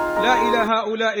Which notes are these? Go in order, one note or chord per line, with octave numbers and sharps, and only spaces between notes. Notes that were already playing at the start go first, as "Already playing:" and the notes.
Already playing: C4 D#4 F4 G#4
G#3 A#4
G#4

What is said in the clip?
لا إلى هؤلاء